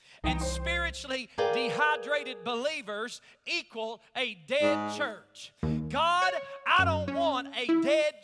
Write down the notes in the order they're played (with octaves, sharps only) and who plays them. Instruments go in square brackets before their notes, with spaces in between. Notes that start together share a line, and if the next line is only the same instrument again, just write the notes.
[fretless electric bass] C2 E3 [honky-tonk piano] D#4 G5
[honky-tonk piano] C5
[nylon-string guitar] G#4 A#4 B4 D5 F5 G5
[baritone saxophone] G#2
[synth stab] D#2
C#5
F#2
C#4
E4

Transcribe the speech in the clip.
And spiritually dehydrated believers equal a dead church. God, I don't want a dead